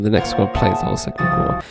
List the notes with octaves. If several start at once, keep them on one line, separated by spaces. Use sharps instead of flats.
A#3 F4 A#4 C5 C#5 F#5
G#4 E5 F#5 A5
C2 F3 F#4 D#6 A6